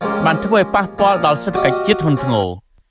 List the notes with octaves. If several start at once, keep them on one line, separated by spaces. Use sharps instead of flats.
F3 G#3 A#3 C#4 G4 C5
A#2 F3 A#3
F#4 G4 D#5 F5
C4 C#4